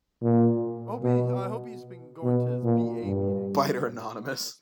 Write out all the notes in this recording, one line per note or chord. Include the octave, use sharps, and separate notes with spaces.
A#2
B2
B2
A#2
G2